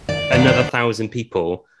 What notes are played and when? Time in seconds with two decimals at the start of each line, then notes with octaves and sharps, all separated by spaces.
0.09 D5
0.32 C3 G3 B3 D4 D5
0.48 C5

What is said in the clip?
another thousand people